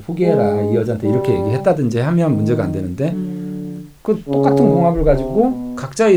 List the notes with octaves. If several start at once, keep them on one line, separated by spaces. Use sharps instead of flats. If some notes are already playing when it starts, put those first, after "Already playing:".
G#3
G3
D#3
D3
C#3
C3
B2